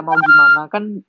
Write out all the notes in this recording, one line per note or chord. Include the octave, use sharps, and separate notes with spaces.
G5
F6
G5
F6